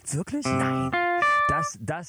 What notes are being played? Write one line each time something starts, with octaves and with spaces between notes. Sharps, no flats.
C3
F4
D5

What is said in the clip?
wirklich? Nein. Das, das.